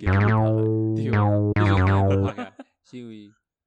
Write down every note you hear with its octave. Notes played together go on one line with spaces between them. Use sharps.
F#2
G2
G#2
A2
G#2
G#2
G2
F#2
G2